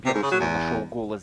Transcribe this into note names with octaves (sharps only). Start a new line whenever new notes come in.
C3
G#2
C#3
F#3
E2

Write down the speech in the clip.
первого сезона шоу «Голос